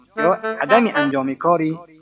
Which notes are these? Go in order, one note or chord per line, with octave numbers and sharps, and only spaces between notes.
A3
A3
C4
D4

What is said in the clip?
یا عدم انجام کاری